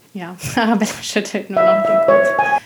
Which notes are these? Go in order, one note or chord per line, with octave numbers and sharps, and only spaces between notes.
E5
E5
C#5
G#5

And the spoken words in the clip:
Ja, Arabella schüttelt nur noch den Kopf.